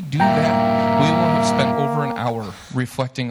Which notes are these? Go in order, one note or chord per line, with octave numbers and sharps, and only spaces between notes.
G2 A#2 A#3 E5 G5 A#5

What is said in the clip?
do that, we will have spent over an hour reflecting